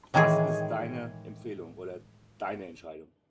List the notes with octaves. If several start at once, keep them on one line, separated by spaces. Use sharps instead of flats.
A2 D#3 E3 G#3 G#4